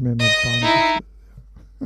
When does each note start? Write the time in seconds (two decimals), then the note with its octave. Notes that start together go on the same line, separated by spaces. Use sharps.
0.19 D#5
0.61 D#4 E4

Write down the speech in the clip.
mehr in der Bahn sitze.